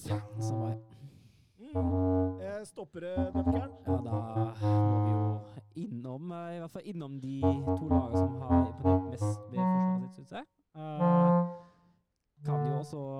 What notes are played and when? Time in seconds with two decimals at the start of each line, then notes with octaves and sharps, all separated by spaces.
0.09 G#2
0.33 A2
1.74 F#2
1.82 F2
1.91 F#2
3.17 F2
3.34 F2
3.46 F2
3.52 F#2
3.88 F#2
4.12 G#2
4.35 A2
4.58 G#2
7.42 F#2
7.66 F#2
7.90 F2
8.13 F#2
8.49 F2
8.84 F#2
9.20 G#2
9.55 F#3
10.98 F3
12.39 D3